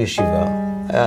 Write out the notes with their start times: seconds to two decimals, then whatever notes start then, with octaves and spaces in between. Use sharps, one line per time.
0.18 G3 G#4 D#5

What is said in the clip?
ישיבה, היה